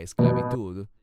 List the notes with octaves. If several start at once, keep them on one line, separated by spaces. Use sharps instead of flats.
B2